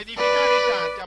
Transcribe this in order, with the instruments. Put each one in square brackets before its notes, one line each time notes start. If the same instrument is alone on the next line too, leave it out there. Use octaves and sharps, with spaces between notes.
[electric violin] B4 D5